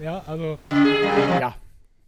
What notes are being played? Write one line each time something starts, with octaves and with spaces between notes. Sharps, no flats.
C#3
G#4
A#2 G3
C3
D#2 A#2 F3